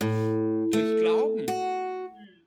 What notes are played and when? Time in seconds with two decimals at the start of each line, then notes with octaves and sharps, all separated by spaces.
0.01 A2
0.73 A3
1.48 F#4